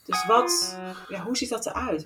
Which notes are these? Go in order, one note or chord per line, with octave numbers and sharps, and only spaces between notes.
F#5 G#5 D#6
F4
F#3